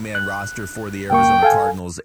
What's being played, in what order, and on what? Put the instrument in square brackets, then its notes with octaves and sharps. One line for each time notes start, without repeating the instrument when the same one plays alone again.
[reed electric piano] F#6
[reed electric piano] C#2 A#3 C#6 [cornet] G5
[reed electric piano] A4 F5 G#5